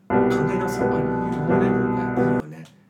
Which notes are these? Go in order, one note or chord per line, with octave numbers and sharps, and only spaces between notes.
C2 B2 G3 B3
C2 B2 G3 B3
C2 B2 G3 B3
B2 G3 B3